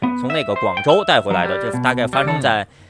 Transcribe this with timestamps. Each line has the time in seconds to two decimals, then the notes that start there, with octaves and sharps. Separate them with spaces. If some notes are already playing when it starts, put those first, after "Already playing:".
0.03 B3
0.30 E5
0.56 C5
0.77 G5
0.90 E5
1.31 F#3
1.44 G3
1.74 B2
2.13 G3
2.28 A4